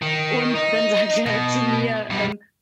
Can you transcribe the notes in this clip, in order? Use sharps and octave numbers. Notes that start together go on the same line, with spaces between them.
D#3
D#4
B2
B1 G3